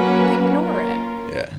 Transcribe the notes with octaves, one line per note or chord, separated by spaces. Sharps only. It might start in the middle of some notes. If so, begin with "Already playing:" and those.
Already playing: F#3 A#3 C#4 F#4 B4
A#3 C#4 F4 A#4